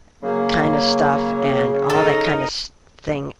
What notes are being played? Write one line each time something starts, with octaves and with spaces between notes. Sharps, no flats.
C#3 F#3 A#3
D#4 A4 A#4